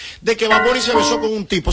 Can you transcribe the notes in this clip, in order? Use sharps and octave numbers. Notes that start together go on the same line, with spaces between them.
F#5 C6 F6 F#6 A#6 B6
D4 A#5 C6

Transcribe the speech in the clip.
De que Bad Bunny se besó con un tipo.